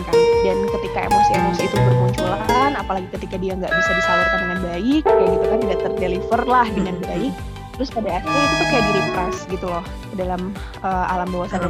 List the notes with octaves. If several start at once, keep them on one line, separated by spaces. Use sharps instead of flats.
A#4
G#5
F3
C5
B2
D#4
G#4
E5 G#6
G4 A4 A#4 E5
D#3 D#4 E5 G#5 D6
A#3
F#4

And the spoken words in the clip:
kan. Dan ketika emosi-emosi itu bermunculan, apalagi ketika dia nggak bisa disalurkan dengan baik, kayak gitu kan tidak terdeliver lah dengan baik. Terus pada akhirnya itu tuh kayak di-repress gitu loh ke dalam uh, alam bawah sadar